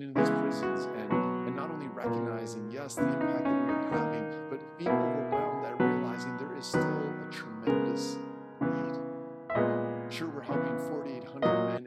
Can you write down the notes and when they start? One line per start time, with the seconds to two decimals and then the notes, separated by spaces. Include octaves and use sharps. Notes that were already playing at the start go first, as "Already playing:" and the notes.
0.15 C#3 E3 G#3 B3 E4
0.63 F#4
1.10 B2 F#3 B3 F#4
2.04 A#2 A#3
2.97 C#3 E3 B3 E4
3.21 D#4
3.45 C#4
3.69 D#4
3.91 D#3 A#3 D#4
4.86 B2 A#3 E4
5.32 G#4
5.80 B2 F#3 B3 B4
6.74 D#3 F#3 B3 B4
7.67 C#3 G#3 B3 A#4
8.61 C#3 E3 B3
9.50 E5
9.55 A#2 G#3 B3 D#5
10.49 C#3 E3 B3
11.42 A#2 F#3 A#3 D#5